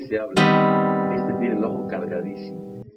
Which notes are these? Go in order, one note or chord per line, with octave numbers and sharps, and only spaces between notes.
D#3 G3 B3 C4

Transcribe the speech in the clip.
se habla, este tiene el ojo cargadísimo.